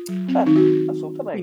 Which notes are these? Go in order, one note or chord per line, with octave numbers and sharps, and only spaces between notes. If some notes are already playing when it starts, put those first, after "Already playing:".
Already playing: F4
F#3
C4
D#3 D#4
F#4